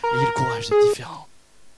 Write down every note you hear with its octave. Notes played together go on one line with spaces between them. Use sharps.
A#4
G#4